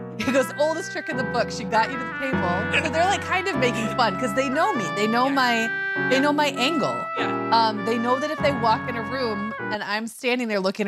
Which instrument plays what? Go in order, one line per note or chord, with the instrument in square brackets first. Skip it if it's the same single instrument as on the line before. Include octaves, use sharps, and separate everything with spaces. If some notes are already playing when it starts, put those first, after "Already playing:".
Already playing: [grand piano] B2 F#3 A#3
[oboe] E4
G4
[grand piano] E2 C#3 F#3 B3
[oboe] A#4
F#4
E4
D4
[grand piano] G1 F#2 E3 B3 [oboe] D4
[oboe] D4
F#4
E4
[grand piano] C#2 C#3 G3 C#4 E4 [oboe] D5
[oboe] E5
B4
C#5
[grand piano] C#3 E3 G3 [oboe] D5
[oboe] G4
[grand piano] C#3 F#3 C#4 F#4
[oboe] E5
[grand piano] A#2 G3 C#4 G4 A#4
[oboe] D5
D5
[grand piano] G1 F#2 C#3 [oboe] C#5
[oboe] C#5
[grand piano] A#2 G3 A#3 D4 [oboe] B4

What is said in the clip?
He goes, oldest trick in the book. She got you to the table. So they're like kind of making fun because they know me. They know Yeah. my they Yeah. know my angle. Yeah. Um, they know that if they walk in a room and I'm standing there looking